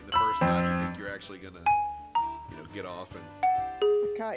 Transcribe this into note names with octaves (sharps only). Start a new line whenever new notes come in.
B5 E6 F#7
F2 C4
G#5
A#5
F#5
G#4